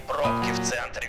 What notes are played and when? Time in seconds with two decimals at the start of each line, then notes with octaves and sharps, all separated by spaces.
0.24 A#2 B5 D#6
0.42 F#3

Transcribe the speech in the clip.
пробке в центре